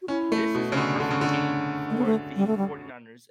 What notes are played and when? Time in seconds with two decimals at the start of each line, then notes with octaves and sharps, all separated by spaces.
0.02 F#4
0.08 C#4 E4
0.32 A3
0.54 B2
0.72 C#3
0.77 D3
1.00 D3
1.11 C#3
1.21 D3
1.90 A3
1.97 B3
2.06 A3
2.36 G3
2.47 A3
2.57 G3